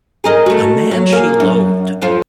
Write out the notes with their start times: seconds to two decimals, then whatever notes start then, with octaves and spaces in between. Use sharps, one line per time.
0.24 G#4 A#4 D#5
0.46 A3 F#4
0.91 F#3
1.12 A#3 G#4
1.40 F#2
2.02 F2 F3 F4